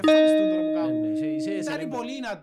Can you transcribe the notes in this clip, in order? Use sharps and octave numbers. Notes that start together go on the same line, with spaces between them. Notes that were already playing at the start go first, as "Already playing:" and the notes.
D#4 D#5